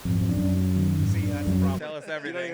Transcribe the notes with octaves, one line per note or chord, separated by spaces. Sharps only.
F2 G#2
F2
D4
F#2
F#3
D#3
G#2
D4
F#2 F#3